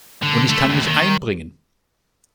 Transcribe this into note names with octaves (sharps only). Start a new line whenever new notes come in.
D3
A3
D#2
D#3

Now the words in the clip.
und ich kann mich einbringen.